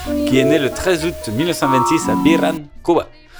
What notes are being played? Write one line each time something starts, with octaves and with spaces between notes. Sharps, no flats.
B3 D4 D5
E4 F#4 A4 E5
D#5
F4 A#5 C#6 D6 E6
F#3 A#3 C#4 B5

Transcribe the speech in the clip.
qui est né le 13 août 1926 à Biran, Cuba.